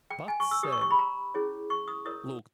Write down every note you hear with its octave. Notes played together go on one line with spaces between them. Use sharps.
G5
G#5
C#6
E6
G4 C#5 C#6 D#6
C#6
B5
A#5
C#4 E4 G#4 C#5
C#6
D#6
E4 A#4 C#5 D#6